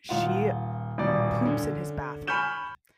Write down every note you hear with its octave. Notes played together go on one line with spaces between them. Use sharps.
D#1 F4 F#5
D#1 B2 D5
D3 C#4
G#5 B5 C#6 F6 G6 E7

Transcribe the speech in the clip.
She poops in his bathroom